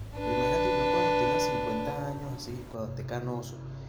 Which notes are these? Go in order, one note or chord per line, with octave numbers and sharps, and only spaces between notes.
D4 B4